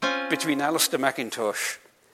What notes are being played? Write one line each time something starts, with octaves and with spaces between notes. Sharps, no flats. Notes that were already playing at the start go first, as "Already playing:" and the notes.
C4 C#4 F4 G#5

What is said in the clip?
between Alastair McIntosh